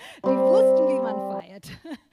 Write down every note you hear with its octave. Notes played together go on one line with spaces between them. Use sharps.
G3 C4